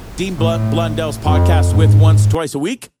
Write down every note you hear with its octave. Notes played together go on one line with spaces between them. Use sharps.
A2
F2
G#2